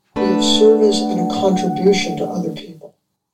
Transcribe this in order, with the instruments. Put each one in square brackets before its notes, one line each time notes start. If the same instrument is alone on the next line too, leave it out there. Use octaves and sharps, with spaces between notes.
[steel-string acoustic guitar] A3 D4 B4 [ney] F#5